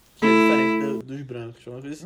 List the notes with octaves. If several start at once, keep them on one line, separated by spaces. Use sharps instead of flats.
A3 E4